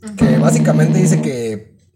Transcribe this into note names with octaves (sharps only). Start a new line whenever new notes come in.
D#3 E3 A3 A#3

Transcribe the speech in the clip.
que básicamente dice que